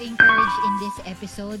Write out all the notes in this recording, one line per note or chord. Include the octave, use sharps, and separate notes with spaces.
G6
C#6
D6
B5